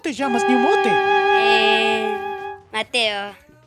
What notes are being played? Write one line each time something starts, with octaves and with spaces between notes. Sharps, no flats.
G4 G#5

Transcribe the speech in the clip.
te llamas, ñomote? Eh, Mateo.